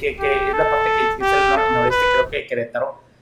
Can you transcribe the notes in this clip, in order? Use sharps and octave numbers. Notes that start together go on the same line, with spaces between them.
G4
A4
G4
A4
B4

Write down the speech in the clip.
es la parte que es el noreste, creo que Querétaro,